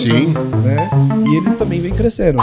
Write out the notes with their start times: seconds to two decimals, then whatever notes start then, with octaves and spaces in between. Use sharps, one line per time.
0.10 D#3
0.35 C3
0.53 A2
0.78 A5
0.92 C#3
1.10 A3
1.26 C6
1.46 A#3
1.60 C#2
1.91 A1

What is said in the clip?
Sim. Né? E eles também vêm crescendo.